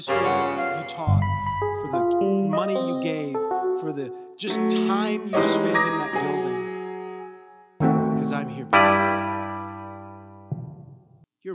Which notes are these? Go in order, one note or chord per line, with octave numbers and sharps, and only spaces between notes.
G2 C#3 G4 A#4 F5
E2 F4 F#5 G5
F5
G1
B5
B5
G#4
F4
G3
D#5
C4
A4
F#4
F#3 A3
E3 G#3 D#4 G4 C#5 D#5
A#5 D6 D#6 G#6 A#6
F#3 G#4
D#3 A3 C4 F#4
G2 G3 E4 G4 B4 D5